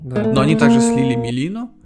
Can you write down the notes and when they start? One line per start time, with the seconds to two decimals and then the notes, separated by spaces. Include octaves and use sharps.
0.16 G#3
0.24 A3
0.36 G#3
0.49 A3
0.61 A#3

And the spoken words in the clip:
Да. Но они также слили Милину,